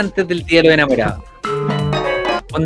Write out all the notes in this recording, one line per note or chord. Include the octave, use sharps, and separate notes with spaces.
D3 G#4 E6
G3 D#5 F5 B5
D#4 F#4 A4 F5 D#6
C5 C#5 G#5 B5
D#4 F4 D5 G#5 B5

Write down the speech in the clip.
antes del Día de los Enamorados. Un